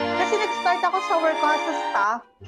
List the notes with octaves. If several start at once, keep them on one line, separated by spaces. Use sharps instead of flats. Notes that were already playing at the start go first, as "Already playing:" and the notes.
Already playing: A#3 D4 F4
A#5 D6
D4 F4 G#4 C6 D#6
A#5 D6
G5 A#5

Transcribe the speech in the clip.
kasi nag-start ako sa work ko as a staff.